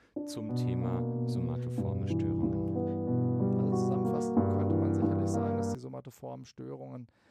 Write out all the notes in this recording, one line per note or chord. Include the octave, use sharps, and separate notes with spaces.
D4
B2
A#3
B2
B3
G2
E3
G2
B3
B2
G3
F#4
A#3
G2
E3
G2
A#3